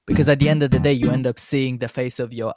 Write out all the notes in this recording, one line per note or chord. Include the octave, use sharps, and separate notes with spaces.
F#2 F#3 A3 D4
D3 F#3 A3
E2 D3 F#3 A3
D3 A3 D4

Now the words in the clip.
Because at the end of the day, you end up seeing the face of your